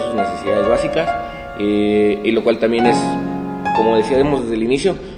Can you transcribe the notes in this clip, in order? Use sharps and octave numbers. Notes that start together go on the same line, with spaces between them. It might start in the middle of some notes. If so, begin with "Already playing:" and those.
Already playing: G#3 B3 C#5 D5 F#5
F5
C#5
D5
C#5
D5
F5
F#5
F#2 C#3 F3 G#3 G#5
G#5
A5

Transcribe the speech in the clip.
sus necesidades básicas, eh, y lo cual también es, como decíamos desde el inicio,